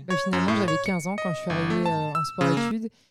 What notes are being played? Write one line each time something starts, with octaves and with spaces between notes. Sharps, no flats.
C#5
F#2
A2
C#5
C#7
D#5
G1
A3
A5
E6
C#3
A#3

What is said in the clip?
Bah, Finalement, j'avais 15 ans quand je suis arrivée en sport-études.